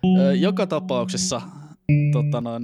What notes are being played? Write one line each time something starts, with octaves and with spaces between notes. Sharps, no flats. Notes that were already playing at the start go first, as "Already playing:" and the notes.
F#3
D3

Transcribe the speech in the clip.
joka tapauksessa tota noin,